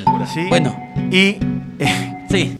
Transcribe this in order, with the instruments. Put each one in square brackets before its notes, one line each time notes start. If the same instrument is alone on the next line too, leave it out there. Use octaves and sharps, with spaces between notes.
[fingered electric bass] C#3 F#3 B3 [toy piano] A5
[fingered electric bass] C#3 F#3 B3 [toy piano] F#5
[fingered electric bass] C#3 F#3 B3
C#3 F#3 B3
[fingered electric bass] B2 F#3 C#4 [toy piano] F#5
[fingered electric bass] B2 F#3 C#4